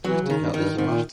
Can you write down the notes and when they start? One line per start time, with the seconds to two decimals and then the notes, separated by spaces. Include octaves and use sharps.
0.04 E3 F#3
0.21 C#3
0.30 D#3
0.38 G2
0.54 G2 D#3
0.70 G#2
0.78 D#3
0.86 A#2